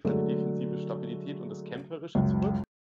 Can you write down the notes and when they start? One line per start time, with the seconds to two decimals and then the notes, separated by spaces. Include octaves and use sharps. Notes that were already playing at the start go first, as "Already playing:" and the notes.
0.05 D3 F#3 G#3 A3
2.15 C#2 F#2